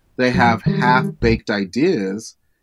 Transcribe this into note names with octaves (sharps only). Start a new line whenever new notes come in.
G#2 F3 F#3
D#3 E3 G3 G#3
B1 A2